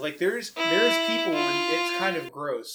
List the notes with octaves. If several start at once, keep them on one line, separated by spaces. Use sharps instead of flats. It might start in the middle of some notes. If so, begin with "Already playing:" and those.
E4
F4